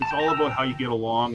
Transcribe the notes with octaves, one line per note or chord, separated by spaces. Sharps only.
A5
G5
A#5
E6
G5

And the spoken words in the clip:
It's all about how you get along.